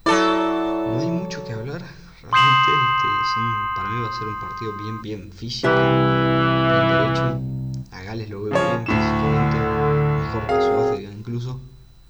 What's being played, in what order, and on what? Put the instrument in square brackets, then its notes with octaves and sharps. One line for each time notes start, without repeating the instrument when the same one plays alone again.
[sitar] F#3 A4 D5 [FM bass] E4
[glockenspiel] C6 D#6 G6 C7 E7 F#7
[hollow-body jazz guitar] C2 G4 E5 [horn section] E3
[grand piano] C#3 F3 C#5
D2 A2 E7
[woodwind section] D3
[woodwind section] F#2 C4 G#4 [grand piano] F5